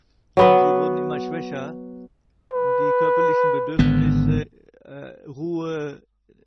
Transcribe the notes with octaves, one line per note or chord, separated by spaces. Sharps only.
F#3 B3 B4
B4
G#1 D3 B3